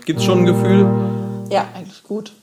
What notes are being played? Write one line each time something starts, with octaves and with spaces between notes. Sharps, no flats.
A#2 G3